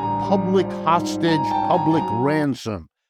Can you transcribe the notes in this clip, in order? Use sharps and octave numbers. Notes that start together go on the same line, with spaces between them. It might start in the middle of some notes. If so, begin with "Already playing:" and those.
Already playing: A1 D3 G3 G#5 A#5
G3
F3
G#2
G#2 G#5 A#5
G5 A5
C#4
G#5 A#5
A5
F#3 G#5 A#5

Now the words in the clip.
Public Hostage, Public Ransom